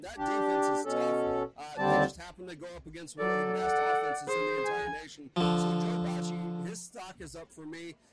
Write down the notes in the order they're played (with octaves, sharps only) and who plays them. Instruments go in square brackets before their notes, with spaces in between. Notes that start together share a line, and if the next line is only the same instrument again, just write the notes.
[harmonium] D4 G4
B2 C#4 A4
D#2 D3 G3 C4 D5 A5
[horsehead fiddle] F#3 D5 [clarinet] A4
[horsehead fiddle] D5 F#5
[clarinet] G#4 [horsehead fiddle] C5
[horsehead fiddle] G#5
[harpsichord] D3 F3